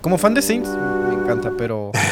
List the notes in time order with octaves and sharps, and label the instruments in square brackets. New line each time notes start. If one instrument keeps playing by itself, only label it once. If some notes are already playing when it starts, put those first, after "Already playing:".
[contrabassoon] G2
[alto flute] F#4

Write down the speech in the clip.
Como fan de Saints, me encanta, pero